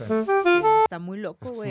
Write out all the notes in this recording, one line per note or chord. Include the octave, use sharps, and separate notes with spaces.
A3
G4
F4
A4